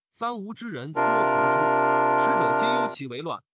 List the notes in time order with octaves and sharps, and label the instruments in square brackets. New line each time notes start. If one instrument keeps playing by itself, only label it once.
[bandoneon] C3 D4 F4 A#4